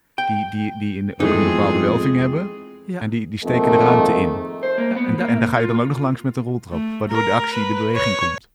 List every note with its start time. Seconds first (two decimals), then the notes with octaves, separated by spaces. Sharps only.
0.18 G5
1.20 F2 E3 G#3 A3 B3 C4 D#4 G#4
3.44 F2 G#2 D#3 A3 A#3
4.63 C5
4.78 A#3
4.96 B3
5.19 A#3
5.56 F4
6.72 A3
7.10 A#4
7.53 B4
7.95 C#5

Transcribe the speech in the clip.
Die, die, die in de- ook een bepaalde welving hebben. ja. En die, die steken de ruimte in. ja, En, da- en daar ga je dan ook nog langs met een roltrap. Waardoor de actie, de beweging komt.